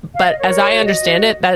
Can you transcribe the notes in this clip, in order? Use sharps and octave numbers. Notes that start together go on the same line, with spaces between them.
F5
D#5
A#4 C#5
F#4
D#5
F#4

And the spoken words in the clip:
but as I understand it, that